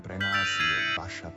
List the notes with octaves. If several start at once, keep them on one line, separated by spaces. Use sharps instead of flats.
F6 G6 B6 F#7
E6 F6 G6 A6 D7 F7
A#6 D#7
G#6 C7 D#7 F#7
C#7